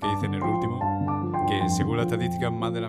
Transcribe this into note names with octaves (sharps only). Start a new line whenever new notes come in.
G2 A5 D6
D3
F3 G5 C6
G2
G2 F5 A5
D3
A5 D6
F3
G5 C6
G2
F2 G5 C6
D3
F3
F2
F3
F3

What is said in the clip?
que hice en el último, que según las estadísticas más de la